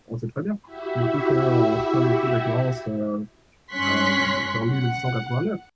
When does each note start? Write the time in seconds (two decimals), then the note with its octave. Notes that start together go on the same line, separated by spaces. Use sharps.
0.65 E4 F#4 G4 E5
3.73 G2 C#4 C6 C#6 F#6 B6
4.69 F#5